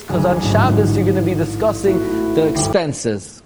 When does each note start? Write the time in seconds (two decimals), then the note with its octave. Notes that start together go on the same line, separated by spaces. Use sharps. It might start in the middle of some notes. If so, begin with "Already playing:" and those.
0.09 F#1 D2 G#4 A4 A5
0.42 A1 G#2 C#4 F#4 D#5
1.86 A3 B3 E4 F#4
2.55 G1 D2 E4 G5 D6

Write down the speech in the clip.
because on Shabbos you're going to be discussing the expenses.